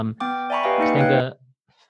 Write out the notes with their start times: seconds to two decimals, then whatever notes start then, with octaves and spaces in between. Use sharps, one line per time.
0.20 B3 G5 D6
0.50 D5 E5 G#5 A#5 B5 C#6
0.63 G4 B4 D#5 F5 G5 G#5
0.78 A#3 D#4 D#5 C#7
0.97 B4 C#5 F5 G5 F#6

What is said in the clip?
Ähm, ich denke,